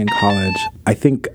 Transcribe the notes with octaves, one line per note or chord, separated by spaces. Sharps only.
A#5
A#5
A5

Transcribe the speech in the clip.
in college, I think